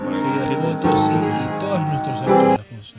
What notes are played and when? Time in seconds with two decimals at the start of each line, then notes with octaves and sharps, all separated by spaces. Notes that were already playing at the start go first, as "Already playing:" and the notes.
Already playing: G2 D#3 G#3 C4
0.13 A#4
0.84 G#2 D#3 F#3 A4
1.19 G#4
2.26 E3 G3 C4 G#4